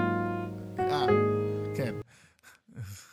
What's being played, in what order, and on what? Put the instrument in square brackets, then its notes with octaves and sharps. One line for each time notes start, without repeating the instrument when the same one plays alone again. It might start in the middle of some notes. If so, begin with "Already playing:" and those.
Already playing: [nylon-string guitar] G#2 F#3 A#3 [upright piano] F4
[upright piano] F#4
F#4
[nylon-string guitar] G#2 D#3 A#3 D4 [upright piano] G#4